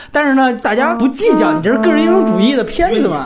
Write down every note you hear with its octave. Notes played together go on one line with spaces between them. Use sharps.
A#3
D#4
A3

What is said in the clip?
但是呢，大家不计较，你这是个人英雄主义的片子嘛？